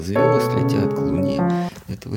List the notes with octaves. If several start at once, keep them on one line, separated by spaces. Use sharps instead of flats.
B2 A4 C#5
B2
C#3
G#3
C#3
C#4
F3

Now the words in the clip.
звезд летят к Луне. Этого